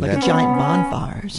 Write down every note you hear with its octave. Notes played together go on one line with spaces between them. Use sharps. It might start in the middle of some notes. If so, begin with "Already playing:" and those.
C#4
B3
C#4